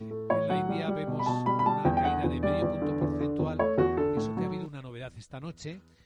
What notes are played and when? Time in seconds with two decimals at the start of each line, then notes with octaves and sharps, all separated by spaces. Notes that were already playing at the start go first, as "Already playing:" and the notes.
Already playing: A2
0.11 A3
0.30 A2 C#5
0.49 F#3 F#5
0.69 G3
0.88 G3
1.07 B2
1.19 B5
1.26 B2 A5
1.46 G3 B5
1.59 B5
1.66 G3 A5
1.85 E2 G5
1.97 G5
2.04 D3 F#5
2.24 E2
2.43 G3 D5
2.62 E2
2.82 D3
3.01 E2
3.20 D3
3.39 E2
3.59 A3 C#5
3.78 E2 F#4
3.97 D3 A4
4.17 A2
4.37 F#3